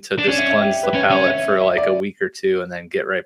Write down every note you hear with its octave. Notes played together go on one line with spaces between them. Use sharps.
D4
C#4 D5
E5
E5
G4
B4
C#4 C#5
C#4 C#5
E5
E5
D5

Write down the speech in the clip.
to just cleanse the palate for like a week or two, and then get right